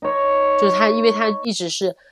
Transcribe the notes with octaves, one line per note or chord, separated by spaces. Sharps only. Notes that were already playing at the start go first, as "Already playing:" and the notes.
D#4 C#5